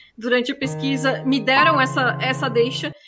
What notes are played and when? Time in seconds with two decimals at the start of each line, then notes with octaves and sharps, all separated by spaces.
0.62 D#3
1.56 C#3 E3 C6